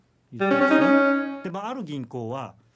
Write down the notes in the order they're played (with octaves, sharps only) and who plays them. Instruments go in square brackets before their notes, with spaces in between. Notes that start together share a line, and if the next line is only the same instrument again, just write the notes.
[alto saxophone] G3
C#4
C#4
D#4
C#4